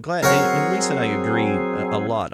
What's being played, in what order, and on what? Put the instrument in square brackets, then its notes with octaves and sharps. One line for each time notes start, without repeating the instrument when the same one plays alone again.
[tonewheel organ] F#3 C4 G#4 [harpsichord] A#4 C#5 F#5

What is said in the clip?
glad. And Lisa and I agree a, a lot